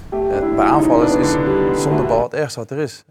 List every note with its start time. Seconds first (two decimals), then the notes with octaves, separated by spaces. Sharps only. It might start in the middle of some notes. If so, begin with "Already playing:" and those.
0.12 A3 G4
0.35 D4
0.42 E4
0.58 F#3
0.72 D#4
0.79 C#3
1.01 B3 D4
1.23 D3
1.46 G3
1.68 D3
1.91 A3 F#4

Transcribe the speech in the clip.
Ja, bij aanvallers is zonder bal het ergste wat er is.